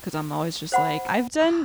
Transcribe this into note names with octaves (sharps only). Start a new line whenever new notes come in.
C5 F#5 B5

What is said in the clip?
Because I'm always just like, I've done.